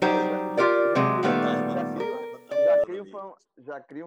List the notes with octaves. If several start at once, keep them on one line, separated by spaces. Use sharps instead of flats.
F#3 G3 D#4 G4 C5 A#5
F4 G4 A#4 D5
C3 F#3 G#3
A#2 D#3 G3 A3 B3
A#4
D5